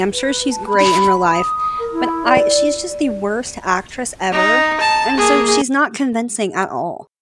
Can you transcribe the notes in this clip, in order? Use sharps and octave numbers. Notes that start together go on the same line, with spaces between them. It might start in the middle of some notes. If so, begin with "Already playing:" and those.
B4
A5
B5
D#6
A#4
E4
D5
D#4
A5
A#3 G#4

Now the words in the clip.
I'm sure she's great in real life, but I she's just the worst actress ever, and so she's not convincing at all.